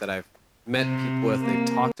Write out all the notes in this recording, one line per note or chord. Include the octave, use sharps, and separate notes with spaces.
C3
A#3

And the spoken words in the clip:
that I've met people with, they've talked